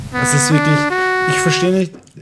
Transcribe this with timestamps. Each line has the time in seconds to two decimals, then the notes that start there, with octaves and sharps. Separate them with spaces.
0.14 B3
0.52 D4
0.90 F#4